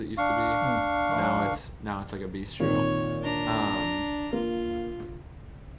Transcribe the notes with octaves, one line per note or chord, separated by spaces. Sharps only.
D4 F5 C#6
A#2 D#3 C4 C#5
D4 A#5
A#3 F4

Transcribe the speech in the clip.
It used to be. Hmm. Now Oh. it's now it's like a bistro. Um,